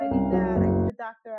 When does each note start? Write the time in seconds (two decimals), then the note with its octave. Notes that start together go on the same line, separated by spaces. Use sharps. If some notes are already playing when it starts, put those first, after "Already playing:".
Already playing: C#4 F5
0.11 C2
0.32 F#3
0.55 F#1